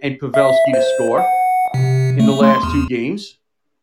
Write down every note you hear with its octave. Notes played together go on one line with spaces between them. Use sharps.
E5
C5
F#5
C3
A3
C6
E2